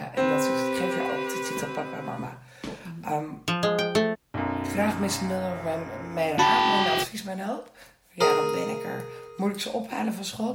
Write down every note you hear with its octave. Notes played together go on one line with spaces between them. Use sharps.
C4 G4 B4
F3
G#3
G5
A3
B1 F#2
F#4 G5 A5 B5
G#4 A#4